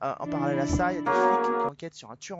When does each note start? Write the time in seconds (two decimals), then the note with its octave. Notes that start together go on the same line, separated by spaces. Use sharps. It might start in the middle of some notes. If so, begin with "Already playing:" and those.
0.21 E3 D4 E4
1.06 F#3 A#3 B3 G#4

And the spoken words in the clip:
Euh, en parallèle à ça, il y a des flics qui enquêtent sur un tueur